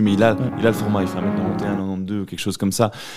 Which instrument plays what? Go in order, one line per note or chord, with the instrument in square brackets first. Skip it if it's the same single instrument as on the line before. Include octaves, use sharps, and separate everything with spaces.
[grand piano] F#2 [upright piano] D#3
[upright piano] C#4
[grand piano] A#2 [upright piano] D#3
[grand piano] G#2
[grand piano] F#2 [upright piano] G#3
[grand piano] G#2
[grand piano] F#3 [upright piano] C#4
[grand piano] F#3 [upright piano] G#3
[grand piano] D#3
[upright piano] A#1
[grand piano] A#2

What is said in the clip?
Mais il a, Ouais. il a le format. Il fait 1m91, 92 ou quelque chose comme ça.